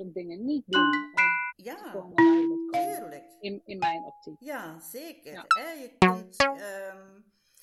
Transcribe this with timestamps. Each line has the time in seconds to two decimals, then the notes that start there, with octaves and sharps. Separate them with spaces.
0.73 D4 C6 F#6 F#7
0.93 B6
1.17 B5 F#6 B6 C7 D7 E7
2.18 E4
2.74 F5
3.82 G#5
5.51 E6
6.02 F#3
6.40 C#4